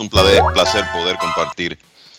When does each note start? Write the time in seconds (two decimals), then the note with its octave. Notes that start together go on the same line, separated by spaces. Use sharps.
0.15 E2 F#4 C#5 F6 G#6
0.64 E5 G5 A5 C6 F#6 A6
1.19 E5 B5 C6 D#6 E6